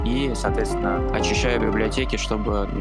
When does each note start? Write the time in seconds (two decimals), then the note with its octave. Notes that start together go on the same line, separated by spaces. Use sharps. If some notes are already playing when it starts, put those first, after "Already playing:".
Already playing: G2 G#4 G#5
0.11 F3
0.46 G#1 G4 G5
0.70 F4 F5
0.83 C4
0.91 F5
0.95 G4 G5
1.19 F2 G#4 G#5
1.43 G4 G5
1.55 D3
1.67 G4 G5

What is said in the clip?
И, соответственно, очищаю библиотеки, чтобы